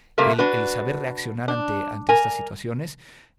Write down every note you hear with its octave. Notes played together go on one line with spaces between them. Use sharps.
C3 G3 A3 A#3
D4 F#4 B4
D4
A#4 G#5